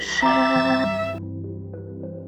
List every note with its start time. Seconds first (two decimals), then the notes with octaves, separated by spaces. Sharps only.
0.22 C4 E5 A#5 D6 A6